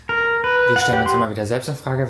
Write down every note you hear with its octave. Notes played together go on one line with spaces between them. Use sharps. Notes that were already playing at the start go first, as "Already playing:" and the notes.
A#4
B4
F#5
G4
C6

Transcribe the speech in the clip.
wir stellen uns immer wieder selbst in Frage.